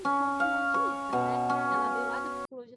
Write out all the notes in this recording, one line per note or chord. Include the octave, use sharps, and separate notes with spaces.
C#4
F5
C#5
B2
C#4